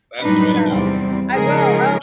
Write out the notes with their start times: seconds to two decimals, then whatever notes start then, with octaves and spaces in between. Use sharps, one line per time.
0.21 F#2 A2 G3 D4 D#4 B4
0.67 E2 C3 G3 C4
1.33 C#3 F3 G#3 D#4 G#4 A#4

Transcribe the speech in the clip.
That's the way to do it. So I will.